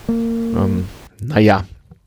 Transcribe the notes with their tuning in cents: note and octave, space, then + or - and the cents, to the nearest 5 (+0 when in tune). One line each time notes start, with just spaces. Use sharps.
A#3 -25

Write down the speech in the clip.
Ähm, naja,